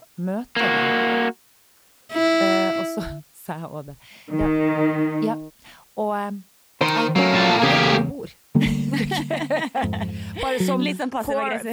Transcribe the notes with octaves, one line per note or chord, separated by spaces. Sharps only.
A#3 F#4
E4
D#3
D#3 C5 C6
F#3 A3 A#3 C#4
A#2 A5
E2 C#3 G4 G#4
D3 G3 A3 A#3
F2 G#2
F#3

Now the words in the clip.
møte deg? Uh, og så sa jeg òg det. Ja, ja. Og uh, jeg, jeg vet hvor du bor. bare som Litt sånn for, passiv-aggressiv.